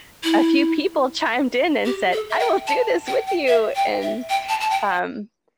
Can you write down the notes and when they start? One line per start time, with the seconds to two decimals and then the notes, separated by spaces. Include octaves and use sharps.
0.24 E4
1.85 G4
2.13 A4
2.30 E5
2.39 G5
2.67 A5
3.07 G5
3.27 G5
3.47 E5
3.75 G5
4.02 E5
4.29 G5
4.49 A5
4.61 A5
4.70 G5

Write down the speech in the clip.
a few people chimed in and said, I will do this with you. And um,